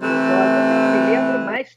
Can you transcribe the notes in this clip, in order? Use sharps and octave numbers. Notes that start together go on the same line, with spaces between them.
C3 E3 A3